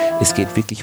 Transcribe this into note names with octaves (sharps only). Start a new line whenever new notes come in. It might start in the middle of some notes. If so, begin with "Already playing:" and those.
Already playing: E4
E2
F3
A#2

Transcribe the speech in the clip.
Es geht wirklich